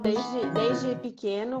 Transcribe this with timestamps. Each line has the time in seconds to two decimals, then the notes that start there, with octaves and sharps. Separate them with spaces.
0.16 E3 B3
0.42 C#3
0.56 C#3 D#5
0.69 B2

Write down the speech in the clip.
desde, desde pequeno,